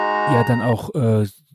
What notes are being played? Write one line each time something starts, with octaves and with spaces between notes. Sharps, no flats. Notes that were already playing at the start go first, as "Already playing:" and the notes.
Already playing: G#3 D#4 F#4 A#5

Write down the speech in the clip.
ja dann auch äh,